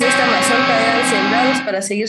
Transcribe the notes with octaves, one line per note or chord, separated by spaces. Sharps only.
C4 C#4